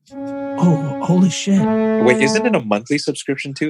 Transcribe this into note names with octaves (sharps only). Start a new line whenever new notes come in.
C#4
A3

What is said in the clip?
oh, holy shit. Wait, isn't it a monthly subscription too?